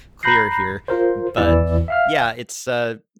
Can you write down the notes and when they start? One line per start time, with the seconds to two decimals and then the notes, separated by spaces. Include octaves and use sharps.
0.23 A#5 B5 F#6 G6 A#6 C7
0.88 F4 A#4 C5
1.37 G#1 E2 E3 E4 D5 E6
1.88 E5 F5 F6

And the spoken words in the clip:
clear here. But yeah, it's uh,